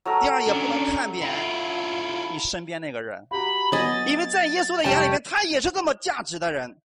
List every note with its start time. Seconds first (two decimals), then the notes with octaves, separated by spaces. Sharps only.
0.05 F#3 A3 A#4
0.47 C#4 D4
1.22 E4 F4
3.31 F#4 G4 A#5 B5
3.72 F#3 B3 D#5 G#5 A6
4.84 F1 G3 C#5 A5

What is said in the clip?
第二也不能看扁你身边那个人，因为在耶稣的眼里边，他也是这么价值的人。